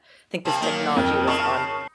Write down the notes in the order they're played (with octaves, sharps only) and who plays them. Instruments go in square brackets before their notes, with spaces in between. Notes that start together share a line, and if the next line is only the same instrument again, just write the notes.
[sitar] C3 A#3 [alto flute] A5
[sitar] D#3 F#3 [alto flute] A#3
[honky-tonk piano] F2 [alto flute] A#4
[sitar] C#3 [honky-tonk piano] A5 C#6 F6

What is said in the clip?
I think this technology was on